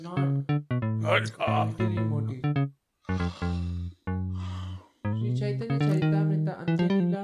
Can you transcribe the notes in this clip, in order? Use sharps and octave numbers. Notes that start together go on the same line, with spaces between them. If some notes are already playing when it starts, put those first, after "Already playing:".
C#3
D3
B2
A2
A2
A2
G#2
A2
D3
C#3
F#2
F2
F2
F#2
G#2
A2
A#2
B2
C3
C#3
D3
D#3
D#3
E3
F3
G3
F3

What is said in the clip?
not ulterior motive. Sri Chaitanya Charitamrita Antyalila